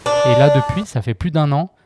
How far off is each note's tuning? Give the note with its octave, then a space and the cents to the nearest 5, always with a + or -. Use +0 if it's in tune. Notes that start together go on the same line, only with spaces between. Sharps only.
D4 -5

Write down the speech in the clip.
Et là, depuis, ça fait plus d'un an